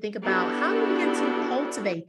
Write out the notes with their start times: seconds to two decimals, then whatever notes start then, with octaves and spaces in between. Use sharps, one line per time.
0.24 B3 D4 E4 F#4 G4 A4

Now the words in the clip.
think about how you begin to cultivate